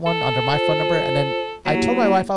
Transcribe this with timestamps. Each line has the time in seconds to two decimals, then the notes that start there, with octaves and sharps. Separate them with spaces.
0.06 A4
0.53 F4 C5
1.65 F#3 A#3 E4 G4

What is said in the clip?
one under my phone number. And then I told my wife, I